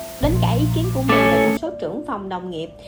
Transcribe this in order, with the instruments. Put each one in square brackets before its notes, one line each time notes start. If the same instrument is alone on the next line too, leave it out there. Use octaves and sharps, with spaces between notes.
[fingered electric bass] A#1
[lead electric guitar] A3 C#4 [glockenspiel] D6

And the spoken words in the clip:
Đến cả ý kiến của mình về một số trưởng phòng đồng nghiệp,